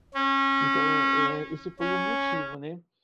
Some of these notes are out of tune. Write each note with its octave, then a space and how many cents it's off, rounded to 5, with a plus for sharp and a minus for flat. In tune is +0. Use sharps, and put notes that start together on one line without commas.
C#4 -25
C#4 -5